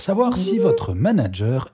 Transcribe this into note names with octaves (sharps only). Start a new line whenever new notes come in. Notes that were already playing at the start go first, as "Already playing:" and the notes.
B3
F#3
G4
A#4